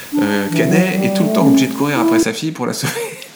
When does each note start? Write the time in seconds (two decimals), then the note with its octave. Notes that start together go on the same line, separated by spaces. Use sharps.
0.12 D4
0.48 E3
0.67 F#3
0.94 G3
1.21 A3
1.40 C#4
1.95 E4